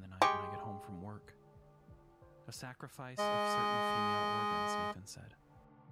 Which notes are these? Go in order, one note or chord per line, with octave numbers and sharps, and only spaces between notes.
G#3 G4 G5 C#6
G#3 D#5